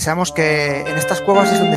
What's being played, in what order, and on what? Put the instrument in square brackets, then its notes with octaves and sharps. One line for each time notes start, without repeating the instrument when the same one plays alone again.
[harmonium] D3
[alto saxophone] C5
[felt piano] G#3 A3 [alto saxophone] G4 [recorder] F5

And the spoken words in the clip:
sabemos que en estas cuevas es donde